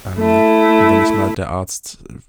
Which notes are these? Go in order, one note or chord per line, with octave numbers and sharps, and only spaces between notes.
A3 E4